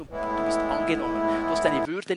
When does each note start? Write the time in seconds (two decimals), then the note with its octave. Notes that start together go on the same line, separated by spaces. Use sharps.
0.09 A2 E3 G#3 B3 E4
1.02 A2 E3 G#3 B3 E4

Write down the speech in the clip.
und du bist angenommen. Du hast deine Würde